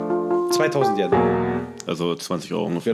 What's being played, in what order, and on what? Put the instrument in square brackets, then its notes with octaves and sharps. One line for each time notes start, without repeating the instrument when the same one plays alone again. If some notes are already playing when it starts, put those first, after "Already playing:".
Already playing: [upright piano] F3 A3 D4
[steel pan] F4
F4
F4
G4
[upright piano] E2 B2 F#3 A#3 [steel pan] G#4